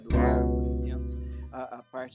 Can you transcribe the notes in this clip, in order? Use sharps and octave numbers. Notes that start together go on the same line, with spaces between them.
C#2 B2